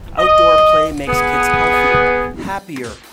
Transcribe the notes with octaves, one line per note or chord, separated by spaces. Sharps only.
D#5
B3 G#4